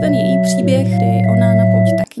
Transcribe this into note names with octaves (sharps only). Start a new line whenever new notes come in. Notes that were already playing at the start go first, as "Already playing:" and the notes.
Already playing: B2 F#3 E5
A2 F#3
F5
E5